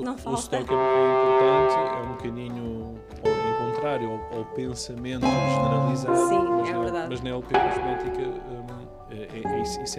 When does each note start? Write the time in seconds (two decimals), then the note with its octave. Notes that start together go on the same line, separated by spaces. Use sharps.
0.70 C3 G4
3.25 A4
5.21 C#3 C4 E5 G#5
6.08 F4 A#4
7.54 F#4 G5 G#5
9.45 G#4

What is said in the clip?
não falta. O stock é, é importante, é um bocadinho em contrário ao, ao pensamento generalizado, sim, mas, é na, verdade. mas na LP Cosmética um, é, é, isso, isso